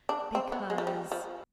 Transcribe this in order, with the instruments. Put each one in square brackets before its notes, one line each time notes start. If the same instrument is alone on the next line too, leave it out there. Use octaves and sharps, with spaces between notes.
[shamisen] D4
C4
B3
G#3
F3
G3
F3